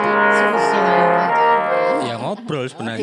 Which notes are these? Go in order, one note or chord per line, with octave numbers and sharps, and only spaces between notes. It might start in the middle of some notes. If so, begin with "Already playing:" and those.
Already playing: D#2 C#3 G#3
A#4
F#2 C#3 F3 G#3 A#4
C5
D#2 D#3 A#3 A#4
C5